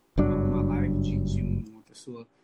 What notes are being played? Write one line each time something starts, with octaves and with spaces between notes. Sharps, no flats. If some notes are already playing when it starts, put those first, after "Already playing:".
F#1 G2 F#3 D4